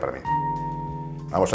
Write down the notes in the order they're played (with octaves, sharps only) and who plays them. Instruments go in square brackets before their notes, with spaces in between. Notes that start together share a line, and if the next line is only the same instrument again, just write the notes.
[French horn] E2 [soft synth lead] D3 [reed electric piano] A#5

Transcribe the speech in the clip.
para mí. Vamos